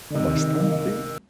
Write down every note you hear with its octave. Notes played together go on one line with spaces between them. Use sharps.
D3
C3 D#3
A#3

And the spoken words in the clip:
bastante